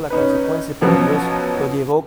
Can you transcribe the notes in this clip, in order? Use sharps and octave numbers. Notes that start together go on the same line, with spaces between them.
C#4 D#4 B4
B2 F3 F#3 B3 C#4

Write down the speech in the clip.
la consecuencia, pero Dios lo llevó